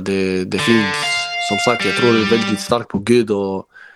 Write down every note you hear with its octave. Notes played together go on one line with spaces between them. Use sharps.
D3
F5
G3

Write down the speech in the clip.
Det, det finns, som sagt, jag tror väldigt starkt på Gud och